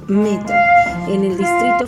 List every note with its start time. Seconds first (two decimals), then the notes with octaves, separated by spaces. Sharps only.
0.14 G#3
0.48 F5
0.89 F3
1.40 F4 F5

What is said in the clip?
Metro en el Distrito